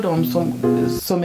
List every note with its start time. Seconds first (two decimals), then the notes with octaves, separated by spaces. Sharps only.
0.17 B2
0.40 B2
0.63 B2 F4 G#4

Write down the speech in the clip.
dem som, som